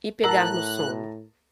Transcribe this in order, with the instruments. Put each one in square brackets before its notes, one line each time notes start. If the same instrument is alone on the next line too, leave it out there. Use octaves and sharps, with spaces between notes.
[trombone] A2 [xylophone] A#4 F#5 E6 [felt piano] A5 A#5 [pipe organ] F#6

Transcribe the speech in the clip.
e pegar no sono,